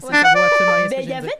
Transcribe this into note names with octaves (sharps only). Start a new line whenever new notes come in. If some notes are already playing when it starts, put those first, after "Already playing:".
D4
F#5
D5